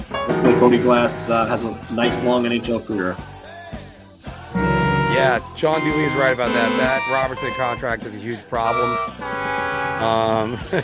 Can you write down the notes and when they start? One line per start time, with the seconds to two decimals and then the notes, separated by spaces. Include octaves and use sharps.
0.11 E1 C#5
0.29 D#3 F3 G#3 F#4
0.44 G#2 C3 D#3 E3 F#3 G3
2.02 F#2 A#2 E3 F#5 F#7
4.55 C#2 D3 E3 F#3 A#4
5.73 D#3 C6
6.47 A3 B3 C4
6.88 A#5 D6
7.37 C5
8.65 A#4 E5 D6
9.21 C#4 G4 G#4 B4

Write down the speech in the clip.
hopefully Cody Glass uh, has a nice long NHL career. Yeah, Sean Dooley is right about that. That Robertson contract is a huge problem. Um,